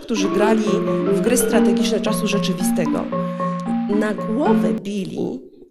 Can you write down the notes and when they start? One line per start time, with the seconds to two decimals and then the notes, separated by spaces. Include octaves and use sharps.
0.17 D4
0.20 G3 E4
0.32 F4
0.40 G4
0.47 A3 D4 A4
0.67 F3 F4
0.74 G3
0.87 F3 F4
1.00 D4
1.06 G3 G4
1.26 G3 A#4
1.40 A4
1.53 A#3 D4 A#4
1.79 G3
2.07 F3
2.33 F3
2.60 A#3
2.86 D4
3.12 F3
3.40 F3
3.66 A#3
3.93 D4
4.19 F3
4.45 F3 A3 A4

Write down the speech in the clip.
którzy grali w gry strategiczne czasu rzeczywistego, na głowę bili